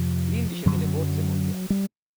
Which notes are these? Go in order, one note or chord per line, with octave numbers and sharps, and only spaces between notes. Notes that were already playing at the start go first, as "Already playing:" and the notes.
Already playing: F2 C3 F3
F#2 D3 F#3
F3
F#3
G3